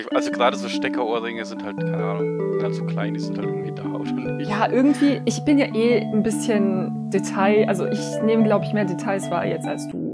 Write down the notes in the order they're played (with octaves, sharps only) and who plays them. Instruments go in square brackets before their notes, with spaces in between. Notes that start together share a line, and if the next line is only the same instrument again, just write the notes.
[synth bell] D4 D5
G3
G3
D4
D4
G3
G3
D4
E3 B4
E3 A4
D4 A4
G3 G4
G4
E3 A4
E3
D4
G3
D3 G4
D3
D4
B3
D3 B4
D3
D4
B3
D3
D3
D4
A3
D3 E5
D3
D4
A3
D3
D3
D4
A3
D3 E5
D3
B4
D4
D5
A3
D3 E5
D3
D4
B3
D3 E5
D3
D4 G5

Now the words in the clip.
also gerade so Steckerohrringe sind halt, keine Ahnung sind halt so klein, die sind halt irgendwie da, oder nicht? Ja, irgendwie, ich bin ja eh ein bisschen Detail, also ich nehme, glaube ich, mehr Details wahr jetzt als du.